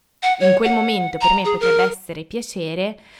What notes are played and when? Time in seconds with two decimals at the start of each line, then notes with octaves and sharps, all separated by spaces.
0.23 F#5
0.40 C#5
0.64 F#5
1.21 A#5
1.45 G#4
1.60 A#4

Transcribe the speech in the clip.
in quel momento per me potrebbe essere piacere